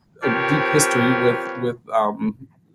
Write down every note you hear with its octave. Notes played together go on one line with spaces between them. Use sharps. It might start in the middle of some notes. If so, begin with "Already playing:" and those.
F3 C4 G4 A#4 B4 C#5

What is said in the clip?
a deep history with with um,